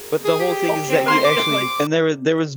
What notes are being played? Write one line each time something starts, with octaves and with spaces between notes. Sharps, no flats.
G#4
G4
C4
C6
D6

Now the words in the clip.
But the whole thing is that he I actually like- and there was there was